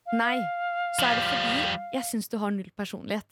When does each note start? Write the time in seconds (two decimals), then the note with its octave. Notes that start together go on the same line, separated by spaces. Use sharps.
0.06 F5
0.99 F3 G3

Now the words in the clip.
nei, så er det fordi jeg syns du har null personlighet.